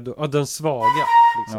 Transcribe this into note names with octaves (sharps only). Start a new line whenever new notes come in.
B5
B5
A#5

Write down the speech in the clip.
då, ja, den svaga, liksom.